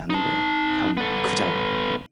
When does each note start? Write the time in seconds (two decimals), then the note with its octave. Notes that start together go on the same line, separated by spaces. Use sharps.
0.10 D#4 A5
0.97 B3 A4